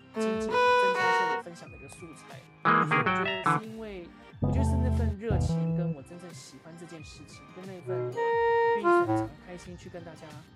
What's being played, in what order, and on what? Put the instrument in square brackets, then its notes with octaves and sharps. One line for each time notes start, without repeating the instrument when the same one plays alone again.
[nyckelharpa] A3
B4
F#4 A#4
[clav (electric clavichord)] E3 G#3 A#3
D#3 A#3 G#4 A#4
F#3 F#4 G5
E5 A#5
D3 E3
[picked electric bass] F#1 C#3 G#3 B3
E2 C3 G#3 A3
G1 D#2 B2
E3
[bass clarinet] B2
A#4
F4
A2